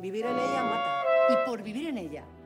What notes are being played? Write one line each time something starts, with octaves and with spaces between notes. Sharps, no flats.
A#1 G#2 E3 C#5 F5
C5 E5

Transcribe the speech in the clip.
Vivir en ella mata. Y por vivir en ella,